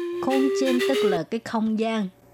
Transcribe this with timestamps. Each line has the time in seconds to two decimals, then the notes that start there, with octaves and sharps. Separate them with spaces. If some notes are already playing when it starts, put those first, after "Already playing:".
Already playing: F4
0.30 G4
0.65 F4
0.79 G4
0.93 G#4